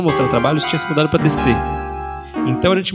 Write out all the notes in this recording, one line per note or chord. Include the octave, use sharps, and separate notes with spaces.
D#2 G4 G#4 B5 C#6 C7
F4 G5
F5 F#5 B5 D#6
D3 G3 A#3
C#2 F4 G4 G#5 E6
A#3 D#4 F#4